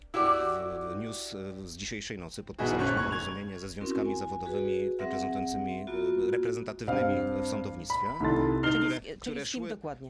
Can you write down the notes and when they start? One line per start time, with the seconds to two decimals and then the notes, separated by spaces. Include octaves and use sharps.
0.14 E4 F#4 G4 D5
2.58 B1 E3 B3 E4 F#4 G#4
2.78 G1 A#2 C#4 C5 C#6 F#6
2.95 F1 C#6 G#6
3.11 G#6 F7
3.81 C4 C#4 E4 F#4 A#4
4.05 G#5
4.46 F#4 G#4 B4
4.99 F#3 C4 G#4 E5 F#5
5.87 A#3 B3 F4 F#4
6.87 G2 C4 F5
7.90 B5
8.20 C2 D#3 E4 A4 C6 A6
8.63 D#4 F6 C7 G7